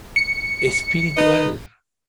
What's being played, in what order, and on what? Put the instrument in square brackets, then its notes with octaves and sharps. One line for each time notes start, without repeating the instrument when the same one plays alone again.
[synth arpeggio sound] C#7
[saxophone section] D#4 B4 D#5